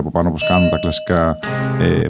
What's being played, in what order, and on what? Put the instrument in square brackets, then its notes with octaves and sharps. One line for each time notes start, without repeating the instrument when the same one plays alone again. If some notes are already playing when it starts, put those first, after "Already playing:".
[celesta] D#5 E7 F#7
[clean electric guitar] C3 G#3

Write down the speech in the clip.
από πάνω όπως κάνουμε τα κλασικά ε,